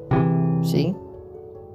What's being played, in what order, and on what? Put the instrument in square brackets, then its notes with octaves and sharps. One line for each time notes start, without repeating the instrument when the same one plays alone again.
[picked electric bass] C3 E3